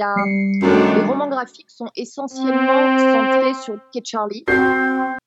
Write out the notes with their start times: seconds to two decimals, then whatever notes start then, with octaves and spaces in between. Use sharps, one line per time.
0.16 G3 C7 C#7
0.62 F#2 D#3 A3 D4 F#4
2.33 C4
4.48 C4 F#4 G6 C7